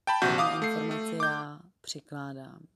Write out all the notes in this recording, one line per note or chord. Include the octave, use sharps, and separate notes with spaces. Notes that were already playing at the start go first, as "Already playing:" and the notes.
G5 A5 B5
A#1 C3 F#4 G6
F5 D6 D#6
A3 C7
A3
D6 G6